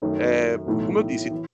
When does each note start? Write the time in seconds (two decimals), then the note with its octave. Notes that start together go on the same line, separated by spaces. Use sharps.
0.02 F#2 D#3 A3 D#4
0.66 B1 A2 E3 A3 D#4
1.31 E3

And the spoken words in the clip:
É, como eu disse,